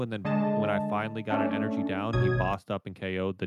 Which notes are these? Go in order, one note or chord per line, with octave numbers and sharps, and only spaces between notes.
D3 G#3 D#5 A5
A3 C#4 D4
G#1 B2 F#3 D#6 G#6